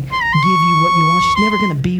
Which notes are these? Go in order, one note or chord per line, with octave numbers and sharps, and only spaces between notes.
C6
A#5
C6
C#6
C6
C6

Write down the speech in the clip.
to give you what you want. She's never going to be